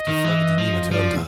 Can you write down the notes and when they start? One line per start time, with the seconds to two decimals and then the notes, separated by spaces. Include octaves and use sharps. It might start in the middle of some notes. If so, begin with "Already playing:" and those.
Already playing: D#5
0.08 D#3
0.24 E3
0.58 F3
0.91 F3 D5